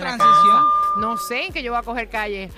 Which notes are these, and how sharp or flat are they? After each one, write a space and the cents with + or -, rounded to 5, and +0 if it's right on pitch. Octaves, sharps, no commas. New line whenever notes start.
D5 +0 D6 +35